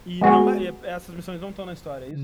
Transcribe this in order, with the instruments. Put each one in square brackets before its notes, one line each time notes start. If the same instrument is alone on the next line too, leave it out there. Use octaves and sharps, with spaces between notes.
[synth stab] G#3 B3 F#4 G#4